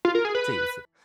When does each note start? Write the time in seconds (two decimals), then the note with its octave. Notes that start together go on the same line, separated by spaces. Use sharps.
0.05 F4
0.15 A#4
0.25 G#4
0.35 B4